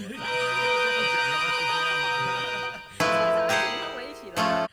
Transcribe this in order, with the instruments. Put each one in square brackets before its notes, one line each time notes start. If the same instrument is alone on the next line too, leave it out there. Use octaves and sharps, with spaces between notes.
[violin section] B4 A#5 D#6 F#6 G6 D7
[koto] F3 G#3 A3 E4 B4
G4 G#4 A#4 C5 F#5
F3 A3 C#4 F4